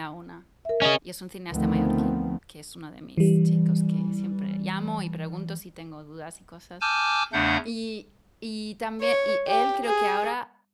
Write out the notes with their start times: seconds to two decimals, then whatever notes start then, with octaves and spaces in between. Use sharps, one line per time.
0.65 A#4 E5
0.82 C#4 G#4 D#5
1.50 D2 D#3 F3 A3 B3 C4
3.17 E3 G3
6.81 G#5 A5 D6 E6 F6 G6
7.33 E2 C#3 A3 D4 F#5 G6
9.01 C#5
9.48 G4
9.85 G#4